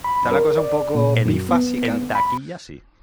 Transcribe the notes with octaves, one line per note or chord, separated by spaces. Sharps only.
B5
A#4
D5
A#2
F#2
B3
B5